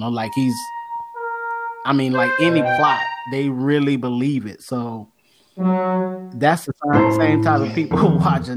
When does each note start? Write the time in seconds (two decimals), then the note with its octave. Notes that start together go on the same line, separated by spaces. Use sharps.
0.24 A#5
1.15 A#4
2.14 C5
2.43 B2
2.65 G5
2.86 A#5
5.59 F#3
6.93 A2 E4 C5 A5 A#5
7.91 F2 D#3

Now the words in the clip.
know, like he's, I mean, like any plot, they really believe it. So that's the same type of people watching